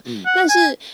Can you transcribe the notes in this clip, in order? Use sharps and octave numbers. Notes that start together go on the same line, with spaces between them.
F#5
G#5